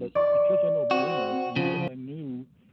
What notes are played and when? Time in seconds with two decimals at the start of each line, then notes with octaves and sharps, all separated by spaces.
0.15 D5 C#6
0.91 C4 F#4
1.56 C#3 F3